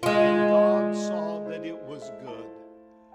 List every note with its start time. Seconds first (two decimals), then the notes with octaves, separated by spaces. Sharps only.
0.03 G#3 F4